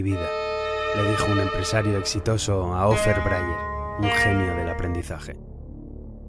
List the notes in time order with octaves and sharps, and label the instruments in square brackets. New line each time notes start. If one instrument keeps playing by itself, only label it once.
[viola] A4 D#5
[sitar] G#3
A#3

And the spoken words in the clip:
vida, le dijo un empresario exitoso a Offer Breyer, un genio del aprendizaje.